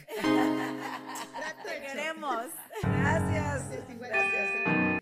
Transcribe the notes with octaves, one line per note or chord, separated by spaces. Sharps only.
C3 D#4 G#4 C6
F#1 G#2
G4 G5 A6 D#7
F#2 B2 D#3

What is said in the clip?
Trato Te hecho. queremos. Gracias. Gracias. Ay,